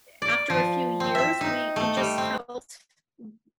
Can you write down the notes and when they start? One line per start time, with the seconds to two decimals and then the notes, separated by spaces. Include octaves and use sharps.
0.22 D5
0.50 F3
1.00 C4
1.15 E5
1.41 D#4
1.76 A3
1.97 G3
2.18 C4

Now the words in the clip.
after a few years, we we just felt